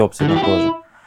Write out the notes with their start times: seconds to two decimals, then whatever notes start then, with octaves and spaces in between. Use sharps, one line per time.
0.21 D3
0.28 E3
0.36 G4
0.43 E4